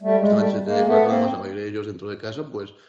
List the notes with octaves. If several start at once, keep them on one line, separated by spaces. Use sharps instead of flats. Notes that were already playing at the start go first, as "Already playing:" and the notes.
G3 A3
G#3
G3 A3
G#3 A#3
A3 B3
A#3 C4